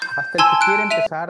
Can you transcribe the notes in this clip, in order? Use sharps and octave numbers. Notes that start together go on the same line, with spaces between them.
G6
G#5 A5 C6 E6 G#6
F#6 D7
E5 D#7 F7